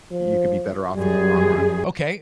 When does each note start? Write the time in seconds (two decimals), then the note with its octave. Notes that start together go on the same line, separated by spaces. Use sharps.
0.11 F3
0.95 F#2 G3 G#4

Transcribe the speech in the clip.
you could be better off in the long run. Okay.